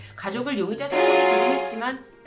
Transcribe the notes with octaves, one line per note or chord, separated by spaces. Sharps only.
F#3 F4 G#4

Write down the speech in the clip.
가족을 용의자 선상에 두긴 했지만